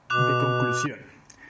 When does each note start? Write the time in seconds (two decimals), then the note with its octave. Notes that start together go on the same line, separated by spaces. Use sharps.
0.10 B2 D6 F#6 F7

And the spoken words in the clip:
de conclusión.